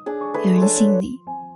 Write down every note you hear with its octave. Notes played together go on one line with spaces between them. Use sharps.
D4 G#4
A3 G#4 B4
D4 A4 C#5